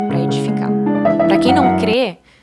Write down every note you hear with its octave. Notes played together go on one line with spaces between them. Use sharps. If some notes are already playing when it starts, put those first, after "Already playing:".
Already playing: G#3 F#5
C#3
C#3
G#3
G#3
D4
D5
E3 E5
E5
E3
E5
F#2 F#5
F#2 F#5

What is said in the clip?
para edificar. Para quem não crê,